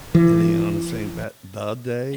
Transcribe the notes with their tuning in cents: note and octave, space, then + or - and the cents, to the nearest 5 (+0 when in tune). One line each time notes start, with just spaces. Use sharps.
E3 +35